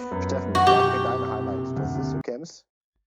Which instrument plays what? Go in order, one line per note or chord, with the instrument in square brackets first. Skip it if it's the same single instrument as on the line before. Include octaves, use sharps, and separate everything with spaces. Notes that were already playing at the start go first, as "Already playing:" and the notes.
Already playing: [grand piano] B3
F#2
F#3
F#2
[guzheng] F#4
[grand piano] B2 [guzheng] G4
[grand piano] E4
C4
E4
C3
C3
D2
C3